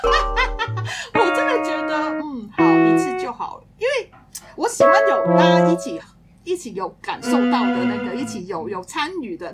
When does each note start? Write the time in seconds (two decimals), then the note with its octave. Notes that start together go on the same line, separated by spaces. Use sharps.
0.04 D#1 D4 G4 A#4 C#5 C6
0.67 A2
1.15 D#4 C#5 F5
2.59 E3 F#4
4.80 C#5 E5
5.26 F3 E4
7.22 B3 F5